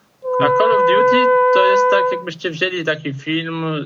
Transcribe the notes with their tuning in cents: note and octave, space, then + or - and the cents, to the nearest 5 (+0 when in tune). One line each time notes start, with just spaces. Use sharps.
B4 +25